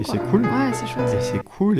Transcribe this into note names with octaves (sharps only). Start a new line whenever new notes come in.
C2 B2 F4
G#4
A4
C2 B2 B4